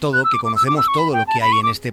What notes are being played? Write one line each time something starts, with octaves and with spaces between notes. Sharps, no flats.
F#6
E6
D6
D6
E6
D6
E6
C#6
B5
G5
A5
B5
C#6
D6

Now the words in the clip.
todo, que conocemos todo lo que hay en este